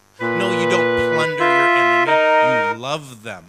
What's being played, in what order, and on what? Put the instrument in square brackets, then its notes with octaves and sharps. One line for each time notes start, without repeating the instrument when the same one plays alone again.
[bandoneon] A#2 [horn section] B4
[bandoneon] F4 E5
[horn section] D#4 [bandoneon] A#4